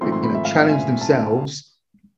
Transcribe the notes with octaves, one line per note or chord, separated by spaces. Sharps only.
G#1 G#2 F3 A3 C4 C6
C6
B5
E5
F5
E5
G#5
A5